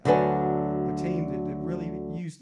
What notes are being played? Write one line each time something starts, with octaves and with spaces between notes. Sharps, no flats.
D2 D3 F#3 A4 B4 G#5